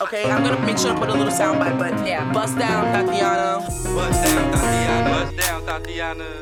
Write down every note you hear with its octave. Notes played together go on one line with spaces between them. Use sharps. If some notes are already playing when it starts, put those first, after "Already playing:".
C3 C4
C#3 C#4
C3 C4
G#2 G#3
F#2 F#3
D#2 D#3
C3 C4
C#3 C#4
F3 F4
D#3 D#4
C#3 C#4
C3 C4
C3 C4
G#2 G#3
C3
C#3
C3
C#3
F2 F3
A#2 A#3
F#3 F#4
F3 F4
F3 F4
F#3 F#4
F#3 F#4
F3 F4
D#3 D#4
C#3 C#4
A#2 A#3
A#2 A#3
C#3 C#4